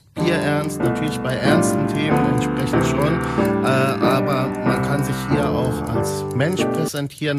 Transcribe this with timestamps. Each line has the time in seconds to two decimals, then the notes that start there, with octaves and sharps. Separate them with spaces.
0.17 F2 D3 G3
0.80 C2 B2 A3
1.45 B1 A2 G3 D4 F4
2.09 D2 D3 F3 B3
2.73 D2 C3 E3
3.38 A2 G3 D4
4.01 B1 B2 G3 D4
4.66 C2 C3 G3
5.29 E1 D2 D3 F3 A3
5.94 G2 D3 G3 D4 G4
6.58 B2 A3 D4 G4